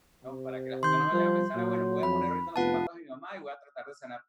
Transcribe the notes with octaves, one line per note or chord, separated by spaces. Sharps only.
C3
D#3 C6 G6
F3 G3
A#2 F#3
F2 B5
F1 B3 F4 F#5 A5